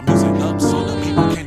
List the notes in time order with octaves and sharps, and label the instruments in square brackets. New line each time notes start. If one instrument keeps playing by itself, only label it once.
[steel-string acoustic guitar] G2 [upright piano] C3 E3 A3 C#4 F4
[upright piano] D3 F#3 A#3
E3 G#3